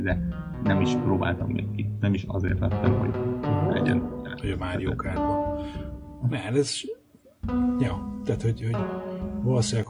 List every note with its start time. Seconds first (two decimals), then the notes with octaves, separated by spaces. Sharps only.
0.10 F3
0.31 D#3
0.53 B2
0.65 D3
0.79 B2
0.97 A#2
1.40 G#2
2.27 F#2
2.48 F#2
2.71 G#2
2.85 B2
2.92 A#2
3.14 B2
3.43 D3
3.72 B3
4.00 D4
4.44 D4
4.87 B3
5.06 B3
5.16 D4
5.45 D#4
5.75 D4
7.43 A#3
7.48 B3
7.92 G#3
8.35 F#3
8.74 G#3
8.78 F#3
9.21 G#3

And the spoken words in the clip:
de nem is próbáltam még ki. Nem is azért vettem, hogy mm. legyen. Hogy a Mario Kartba. Mert ez... Ja, tehát, hogy, hogy valószínűleg,